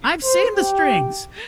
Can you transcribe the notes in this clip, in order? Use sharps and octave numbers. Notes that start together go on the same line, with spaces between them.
C5
G4